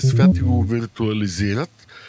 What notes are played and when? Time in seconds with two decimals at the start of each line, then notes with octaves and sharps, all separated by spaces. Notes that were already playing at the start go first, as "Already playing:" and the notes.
0.03 C3
0.13 A#2
0.22 F#3
0.32 F2
0.41 F#2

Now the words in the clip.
свят и го виртуализират,